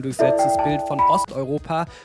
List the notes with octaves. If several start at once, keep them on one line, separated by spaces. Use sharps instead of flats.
E4 A4 D5 E5
G5
A5
B5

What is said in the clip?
durchsetztes Bild von Osteuropa